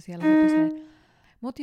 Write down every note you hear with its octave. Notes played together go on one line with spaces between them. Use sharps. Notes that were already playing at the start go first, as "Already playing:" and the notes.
D#4